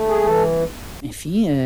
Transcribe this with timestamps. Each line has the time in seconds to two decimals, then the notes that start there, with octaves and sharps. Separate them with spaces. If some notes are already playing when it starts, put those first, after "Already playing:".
Already playing: A3
0.09 G#4
0.25 E3 A4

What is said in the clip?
enfim,